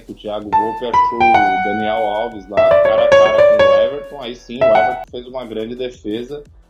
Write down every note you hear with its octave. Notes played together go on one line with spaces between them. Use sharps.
A5
B5
G5
F#5
E5
D5
C#5
D5
C#5
C#5
D5
C#5
E5
F#5